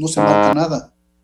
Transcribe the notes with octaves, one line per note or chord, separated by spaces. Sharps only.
G#2